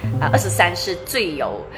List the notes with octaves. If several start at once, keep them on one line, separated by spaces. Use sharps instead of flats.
A2
C3
A2
G#2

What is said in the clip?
啊，二十三是最有